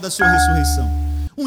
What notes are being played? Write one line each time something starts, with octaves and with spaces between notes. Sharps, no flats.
D2 G#6